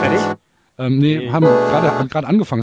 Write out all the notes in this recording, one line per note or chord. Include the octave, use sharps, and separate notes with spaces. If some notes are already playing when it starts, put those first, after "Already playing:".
Already playing: G#2 E3 G#3 D4 F#4
B2 A3 B3 D4 G#4 B4